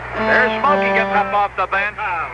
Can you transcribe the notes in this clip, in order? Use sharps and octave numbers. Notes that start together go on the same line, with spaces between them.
A3
G3